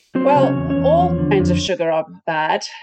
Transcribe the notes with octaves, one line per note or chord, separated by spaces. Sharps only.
F#3 C4 C5
C#3
C#4 C#5
E2
C#4 C#5
E2
F3
D3
F2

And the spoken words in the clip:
Well, all kinds of sugar are bad